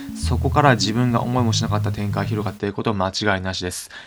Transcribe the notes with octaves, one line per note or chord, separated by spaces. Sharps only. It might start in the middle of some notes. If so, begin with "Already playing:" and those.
Already playing: C#4
A3
E2
B2
B2
F#3
C#4
A3
B2
F#3
G#2
D#3
G#2
G#3
G#2
D#3
A2
G#3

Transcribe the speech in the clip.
そこから自分が思いもしなかった展開広がっていくこと間違いなしです。